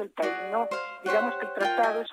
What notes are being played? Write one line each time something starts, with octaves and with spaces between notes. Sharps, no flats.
F#4 G#4 D5
C5 F5
G4 C5 C#5 F#5
F4 A#4 G5
D#5 G5 G#5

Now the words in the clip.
del país no. Digamos que el tratado es